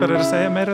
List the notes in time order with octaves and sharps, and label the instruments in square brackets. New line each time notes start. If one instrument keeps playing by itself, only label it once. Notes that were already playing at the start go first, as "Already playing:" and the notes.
Already playing: [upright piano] C#3
E4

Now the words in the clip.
bara er að segja meira